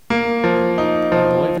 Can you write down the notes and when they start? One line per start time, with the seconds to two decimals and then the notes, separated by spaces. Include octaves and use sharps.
0.10 A#3
0.44 F3
0.78 D#4
1.12 F3